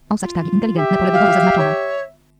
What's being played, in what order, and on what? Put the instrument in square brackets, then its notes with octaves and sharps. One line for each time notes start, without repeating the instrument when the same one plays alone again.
[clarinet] F4
[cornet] G4 [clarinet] E5
[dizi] F5
C#5